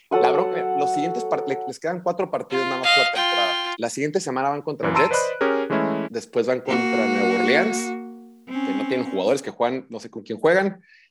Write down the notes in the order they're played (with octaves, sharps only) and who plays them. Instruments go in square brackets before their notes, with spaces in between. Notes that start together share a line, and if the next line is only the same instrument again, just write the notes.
[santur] F#3 A4 F#5 D#6
[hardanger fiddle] F4
D#5 F5
F4 G5
[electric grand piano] F#2 A#2 E3
A5 A#5 C6 E6 D7 D#7
B4 C5 D5 D#5 B5 F#6
C#4 G4 G#4 A#4
E3 G#3 A3 C#4 E4
[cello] A#3 F#4
C4 C#4